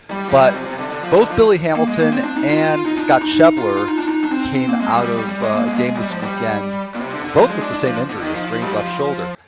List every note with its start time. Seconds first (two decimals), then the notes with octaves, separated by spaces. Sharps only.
0.11 G3
0.29 F3
0.41 G3
0.54 C3
0.66 C3
0.78 D3
0.90 D3
1.03 F3
1.12 D#3
1.20 D3
1.30 F3
1.76 A#3
1.88 G#3
2.00 A#3
2.12 C4
2.24 D4
2.37 D#4
2.49 F4
2.86 D#4
2.98 D4
3.10 D#4
3.22 D#4
3.58 F4
3.77 F4
3.88 D#4
3.99 D4
4.08 D#4
4.24 D4
4.32 C4
4.69 A#3
4.81 G#3
4.93 G3
5.05 G3
5.17 G3
5.29 G3
5.42 G#3
5.55 A#3
5.66 G#3
5.74 A#3
5.78 G#3
5.96 G3
6.10 F3
6.22 G3
6.94 A#2
7.00 C3
7.13 D3
7.25 D3
7.37 F3
7.50 G#3
7.61 D4
7.74 D4
7.86 F3
8.10 D3
8.22 D#3
8.35 F3
8.61 G3
8.71 F3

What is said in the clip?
But both Billy Hamilton and Scott Schebler came out of uh, a game this weekend, both with the same injury, a strained left shoulder.